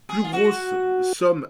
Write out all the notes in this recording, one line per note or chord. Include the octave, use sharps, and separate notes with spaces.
G#4
F4
F#4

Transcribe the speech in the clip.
plus grosse somme